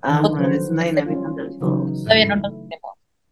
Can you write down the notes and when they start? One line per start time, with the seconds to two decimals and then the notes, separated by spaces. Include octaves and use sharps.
0.08 D#3 E3 A4
0.37 D3 F3 F#3 F#4 B4 C5
1.06 G3 C#4 F4
1.61 C#3 E3 F#3 D#4
2.13 A3 E4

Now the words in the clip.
Ajá, es una dinámica entre todos. todavía no nos tenemos.